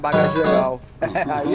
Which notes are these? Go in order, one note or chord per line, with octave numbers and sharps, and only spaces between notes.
G#2 D#3 F#3 C#4 B4
C#5
B4
B1 B2 G#3 B3 C#5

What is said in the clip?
bagagem legal. Aí